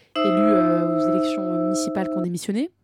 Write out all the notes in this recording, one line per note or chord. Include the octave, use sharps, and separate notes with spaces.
D#4 C5 E5 E6